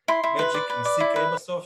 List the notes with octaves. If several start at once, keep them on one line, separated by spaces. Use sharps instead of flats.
E4 C6
E4
B4
D5
B4
D5
E4
B4